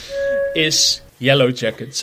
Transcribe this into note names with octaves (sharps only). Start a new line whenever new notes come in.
C#5